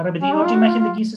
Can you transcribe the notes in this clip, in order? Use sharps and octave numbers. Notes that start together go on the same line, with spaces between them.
C#4
D#4
F4
F#4
F4
F4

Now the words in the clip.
a repetir otra imagen de 15